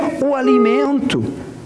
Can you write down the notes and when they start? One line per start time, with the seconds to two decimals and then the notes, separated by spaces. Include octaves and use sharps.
0.43 G#4